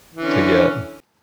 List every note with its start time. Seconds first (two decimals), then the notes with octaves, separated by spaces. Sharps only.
0.14 E3
0.19 D3
0.23 C#4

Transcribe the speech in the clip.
to get.